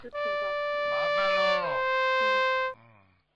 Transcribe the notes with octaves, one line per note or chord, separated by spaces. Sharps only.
D5
C5